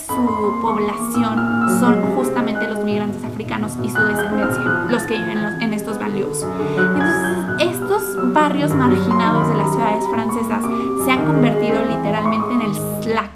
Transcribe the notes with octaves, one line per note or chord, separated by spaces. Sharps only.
F2 B5
F2 C6
A#3 C6
E2
C#6
E2
D6
A#3
A#2 E6
A#2
F6
A#2
E6
F#3
G#3
C3
C4
G#3
G#3 F#6
G#3
B2
B2
B2
B2
B2
B2
E2 F#6
G#3
G6
C4
F6
B2
F3 F#6
F3
A6
F3
G#6
F3
E3 G#6
C3
G#3
B3
D3
D3
F#2
D3
F#3 F#6
F#2
G#6
F#3
G6
F#2
B2 F#6
G3
B3 F6
G3
F#3 E6
F#3
D#3
G2
F#3
F#3
C6
D#3
B5
F#2
G3 A#5
C4
A#5
G3
B5
A#2
A#3 C#6
A#3
C3 D6
C3
F#2
D#3
G#3
G#3
C4
E3
A2
C6
A2 C#6
D6
G#3 D#6
D#3
G#2
G#3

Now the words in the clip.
su población son justamente los migrantes africanos y su descendencia, los que viven en, los- en estos banlieues. Y entonces estos barrios marginados de las ciudades francesas se han convertido literalmente en el, la